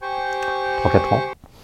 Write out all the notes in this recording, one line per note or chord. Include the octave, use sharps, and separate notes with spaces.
G4 C5 G5 G#5 C#6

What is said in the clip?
3-4 ans.